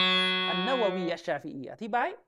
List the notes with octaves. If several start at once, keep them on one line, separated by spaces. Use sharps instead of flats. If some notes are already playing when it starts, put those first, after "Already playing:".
Already playing: F#3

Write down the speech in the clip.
อันนาววีอัชชาฟีอธิบาย